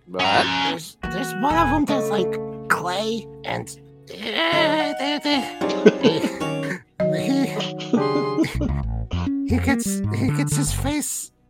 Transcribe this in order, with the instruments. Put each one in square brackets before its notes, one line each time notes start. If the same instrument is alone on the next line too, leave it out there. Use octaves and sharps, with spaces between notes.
[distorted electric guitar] C#4 A#5
[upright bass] E3 A#3 [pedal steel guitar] F#4
[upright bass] E1 F2 [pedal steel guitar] A4 B4 [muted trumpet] G#5
[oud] C#3 A3 D#5
[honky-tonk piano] D3 F#3 [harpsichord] D#4
[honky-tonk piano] F#5
[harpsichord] D4 F4 [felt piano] G#5
[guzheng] F#3 C4 [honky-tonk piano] G3 G#4 [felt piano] D#4 D5
[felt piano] E4 C5 A5
[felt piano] D#3 [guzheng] C#4 F#4 [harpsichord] C#5 D6
[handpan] D#3 F#3 [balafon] D#5
[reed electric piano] C#3 D4 G4 [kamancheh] G#4 C6
[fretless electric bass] B1
C#2
A1
F2
C#4
F2
A#3
G3
G#2
D3
D3
F#1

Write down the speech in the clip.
What? there's there's one of them that's like clay and uh, they, they, they- he he gets he gets his face